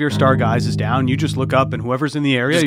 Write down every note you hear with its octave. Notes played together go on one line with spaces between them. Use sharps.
D#2 G#2